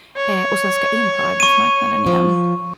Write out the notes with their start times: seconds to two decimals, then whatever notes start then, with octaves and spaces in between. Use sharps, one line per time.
0.17 C#5
1.40 C#6 D#7
2.06 F3